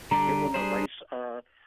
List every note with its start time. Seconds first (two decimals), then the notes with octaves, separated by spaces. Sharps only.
0.11 D3 G3 D4 G4 D5 A#5
0.54 G3 D4 G#4 C5